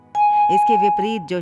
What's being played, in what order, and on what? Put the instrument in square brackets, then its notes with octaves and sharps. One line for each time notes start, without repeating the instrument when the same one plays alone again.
[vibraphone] G#5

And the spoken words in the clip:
इसके विपरीत जो